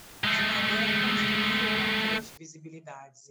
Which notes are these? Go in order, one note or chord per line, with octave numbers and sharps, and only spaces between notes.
G#3 A3